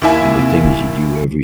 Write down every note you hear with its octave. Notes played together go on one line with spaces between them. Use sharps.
D#2 A#3 E4 E5 G#5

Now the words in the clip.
on the things you do every